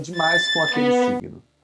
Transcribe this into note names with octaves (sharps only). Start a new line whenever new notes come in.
A6
B3